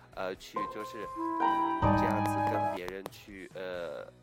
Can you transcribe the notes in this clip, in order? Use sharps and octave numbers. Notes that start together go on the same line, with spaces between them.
C5
E4
G5 A#5 B5
G#2 G3 D#4 D5 G#5 A5
E5